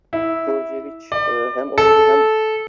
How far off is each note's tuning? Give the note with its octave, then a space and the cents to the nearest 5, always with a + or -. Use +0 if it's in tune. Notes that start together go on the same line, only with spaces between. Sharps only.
E4 -10
D5 +30
A4 -15